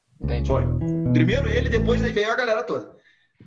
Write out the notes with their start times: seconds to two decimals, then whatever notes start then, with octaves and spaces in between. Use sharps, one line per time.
0.24 C#2
0.50 E1
0.81 E3
1.06 B2
1.32 D1
1.74 A1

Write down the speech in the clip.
Entendi. Foi. Primeiro ele, depois aí veio a galera toda.